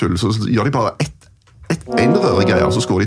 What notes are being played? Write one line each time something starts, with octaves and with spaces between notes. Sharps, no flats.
B2 A#3
F#3